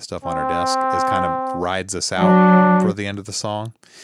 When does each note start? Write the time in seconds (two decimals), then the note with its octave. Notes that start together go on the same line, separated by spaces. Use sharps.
0.25 C4
2.18 F#3 D4